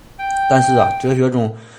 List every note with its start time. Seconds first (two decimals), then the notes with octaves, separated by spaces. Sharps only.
0.19 G5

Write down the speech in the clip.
但是啊，哲学中。